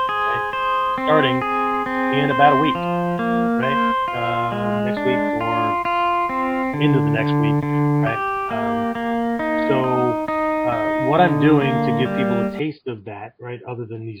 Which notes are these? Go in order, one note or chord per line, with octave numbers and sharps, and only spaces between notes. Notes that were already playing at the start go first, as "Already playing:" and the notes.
Already playing: C5
G#4
C5
C4
G#4
C4
C5
F3
A#3
C5
F4
G#3
D4
F4
F4
C4
D3
D3
D3
G4
A#3
A#3
D#4
D#4
D#4
D#4
D3
A#3
G3